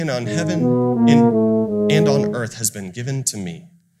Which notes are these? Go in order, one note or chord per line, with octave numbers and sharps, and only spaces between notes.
G#2 G#3
B2 B3
A#2 A#3
A2 A3
G#2 G#3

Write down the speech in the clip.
in on heaven in, and on earth has been given to me.